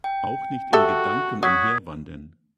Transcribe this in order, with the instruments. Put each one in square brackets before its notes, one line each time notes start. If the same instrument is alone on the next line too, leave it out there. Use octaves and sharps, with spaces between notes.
[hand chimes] G5
[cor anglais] F#4 [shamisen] G4 A4 E5
[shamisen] F#3 [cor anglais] F#4 [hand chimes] D#6 G#6 B6